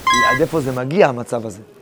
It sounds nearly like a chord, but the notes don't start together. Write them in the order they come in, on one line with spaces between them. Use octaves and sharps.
C6 G#6 B6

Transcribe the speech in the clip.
עד איפה זה מגיע המצב הזה.